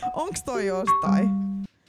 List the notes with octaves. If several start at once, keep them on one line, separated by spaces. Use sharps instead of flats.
F#5
G4
C#6
G3